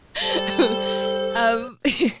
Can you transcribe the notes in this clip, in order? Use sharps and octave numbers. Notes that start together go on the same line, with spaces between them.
G3 A4 C5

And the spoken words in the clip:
um,